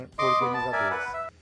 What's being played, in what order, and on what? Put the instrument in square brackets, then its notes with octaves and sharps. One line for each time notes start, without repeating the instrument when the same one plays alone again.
[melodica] D#5 C6 D6
B3
A5
A#4 D5 E5 G#5
B4 F#5
E5